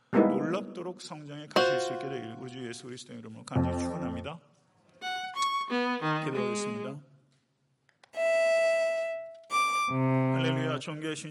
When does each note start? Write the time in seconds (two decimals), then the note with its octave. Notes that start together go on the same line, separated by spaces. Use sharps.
0.13 G3 G#3 A#3 B3 D#4 E4
1.56 F4 F#4 C5
3.56 F2
5.02 F#5
5.36 C#6
5.70 B3
6.02 D#3
6.35 G#3
8.17 E5
9.52 D6
9.91 C3